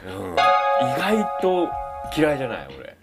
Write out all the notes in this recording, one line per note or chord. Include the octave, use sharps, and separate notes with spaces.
C#5 F5 F#5 G#5 D#6